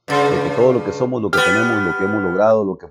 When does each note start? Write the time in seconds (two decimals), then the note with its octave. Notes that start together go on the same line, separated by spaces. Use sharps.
0.08 G2 C#3
1.33 B3 G4 F6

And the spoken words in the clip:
de que todo lo que somos, lo que tenemos, lo que hemos logrado, lo que